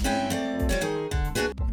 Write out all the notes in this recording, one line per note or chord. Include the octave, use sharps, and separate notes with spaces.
G#3 C4 C#4 E4 G5 G#5
A3 C4 D5
F3 G3 C#5
D#3 D#4 G#4
D3
A#3 D4 D#4 F#4 G#4 B4